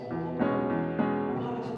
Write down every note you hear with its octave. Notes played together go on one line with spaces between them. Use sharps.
E2
B2 G#3 C#4
E2
B2 G#3 C#4
B2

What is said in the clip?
voltou ao normal. Glórias a